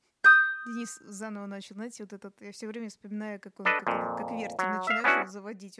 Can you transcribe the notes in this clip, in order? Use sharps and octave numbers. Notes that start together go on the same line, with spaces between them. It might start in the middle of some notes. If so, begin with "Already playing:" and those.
D#6 G6
D4 A4 B4 D#5
F2 A#2
F#3
E5 F5
B3 C#4 D4 E4 F#4